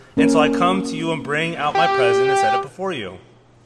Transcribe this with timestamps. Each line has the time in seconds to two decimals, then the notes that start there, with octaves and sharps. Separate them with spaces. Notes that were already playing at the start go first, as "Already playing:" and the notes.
0.17 A#3 C#4 A#4
1.75 G4